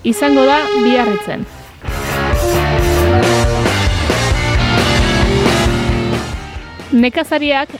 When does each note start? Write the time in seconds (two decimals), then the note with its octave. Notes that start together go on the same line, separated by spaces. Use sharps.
0.11 G#4
2.11 C#6
2.29 D5
2.42 F4
2.96 D5
3.13 F#5
4.60 A#2 G3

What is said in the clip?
izango da biarritzen. Nekazariak